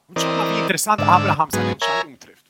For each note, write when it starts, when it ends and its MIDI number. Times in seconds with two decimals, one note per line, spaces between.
0.16 0.68 52
0.16 0.68 60
0.16 0.68 70
0.16 0.68 74
0.16 0.68 75
0.98 1.34 44
0.98 1.34 50
0.98 1.34 74
0.98 1.34 88
1.53 1.73 44
1.53 1.73 54
1.53 1.73 59
1.53 1.73 68
1.82 2.02 70
1.82 2.02 73
1.82 2.02 76
1.82 2.02 80
1.82 2.02 82